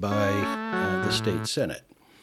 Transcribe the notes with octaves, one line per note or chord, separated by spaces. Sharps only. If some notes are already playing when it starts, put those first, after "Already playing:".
C#4
A3
F#3
A2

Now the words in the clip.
by uh, the state senate.